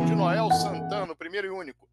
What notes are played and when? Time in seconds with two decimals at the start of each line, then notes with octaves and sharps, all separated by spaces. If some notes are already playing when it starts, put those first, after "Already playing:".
Already playing: C#3 E3 B3 G#5
0.50 F#5